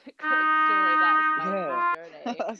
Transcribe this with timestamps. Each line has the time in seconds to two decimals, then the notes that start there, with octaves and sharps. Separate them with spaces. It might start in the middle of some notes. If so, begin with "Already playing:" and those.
0.24 D#4
1.70 F4